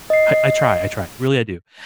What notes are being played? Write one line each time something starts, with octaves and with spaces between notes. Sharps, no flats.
D#5 C7